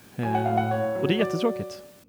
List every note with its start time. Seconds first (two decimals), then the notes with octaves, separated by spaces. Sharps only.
0.23 F#3 G#5
0.35 F#5
0.46 A2 F5
0.57 F#5
0.71 A2 C#5
0.95 F#3
1.19 F#3 D5